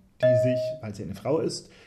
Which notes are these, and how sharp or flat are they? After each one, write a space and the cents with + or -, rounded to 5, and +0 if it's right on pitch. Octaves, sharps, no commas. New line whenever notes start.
D#5 +20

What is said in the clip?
die sich, weil sie eine Frau ist,